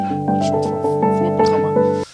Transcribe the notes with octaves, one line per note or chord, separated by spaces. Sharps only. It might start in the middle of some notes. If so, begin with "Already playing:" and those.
Already playing: G2 G5
D3
G2 G5
E5
D3
A4
G2 A4
D3 A4
G2 A4
D3
G2 A4
D3
G2 B4